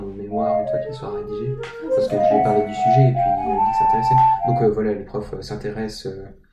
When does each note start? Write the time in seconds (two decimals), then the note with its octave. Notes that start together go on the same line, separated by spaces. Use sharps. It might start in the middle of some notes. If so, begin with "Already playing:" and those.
0.31 D#5 F5
0.63 C#5 D#5
0.83 A4
1.04 G#4
1.26 G#4
1.57 A#4
1.88 C5
2.09 D#5 F5
2.30 E5 F#5
3.14 F5 G5
3.35 F#5 G#5
3.56 G5 A5
4.40 F5 G5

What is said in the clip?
mon mémoire une fois qu'il sera rédigé Ah, parce que je lui ai parlé du sujet et puis il Ouais. a dit que ça intéressait. Donc euh, voilà, les profs euh, s'intéressent euh,